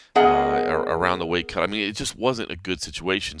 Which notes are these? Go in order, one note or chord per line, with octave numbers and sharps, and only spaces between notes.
B3 G#4 A#4 D#5 F#5 G#5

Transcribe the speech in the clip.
uh, around the weight cut. I mean, it just wasn't a good situation.